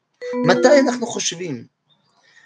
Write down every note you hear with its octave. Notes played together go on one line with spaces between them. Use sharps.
B4
B3
B4
F4
B3